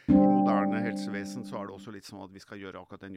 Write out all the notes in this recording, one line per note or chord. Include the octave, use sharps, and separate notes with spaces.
G3 C4 D4